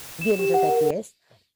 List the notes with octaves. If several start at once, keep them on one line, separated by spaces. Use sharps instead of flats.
E7
G4
F#5
A#4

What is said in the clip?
Wiem, że tak jest